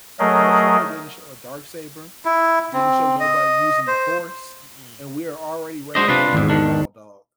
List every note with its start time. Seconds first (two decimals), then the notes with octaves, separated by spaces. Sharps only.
0.19 F#3 A3 G#4 A#4 D#5
2.25 E4
2.73 C4
3.20 D#5
3.87 C5
5.95 G#3 D4 F#4 C5 D#5
6.08 C3 D4 F4 B4
6.33 G#1 E2 G#2
6.49 D#3 D4